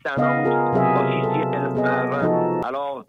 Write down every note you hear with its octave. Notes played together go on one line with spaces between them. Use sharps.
C#3 B3 D#5 F5
F4 G#4 A#4
C3 F#3 G#4 E5
A4
B3 G#4 D#5
F3 D#4 F#4 A4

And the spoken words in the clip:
s'annoncent officiellement avant. Alors,